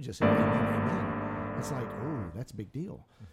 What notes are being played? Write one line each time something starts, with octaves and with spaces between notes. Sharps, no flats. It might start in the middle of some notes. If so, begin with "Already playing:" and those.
G#1 G2 A3 A#3 D5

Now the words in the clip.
just said, amen, amen. Mm-hmm. It's like, oh, that's a big deal.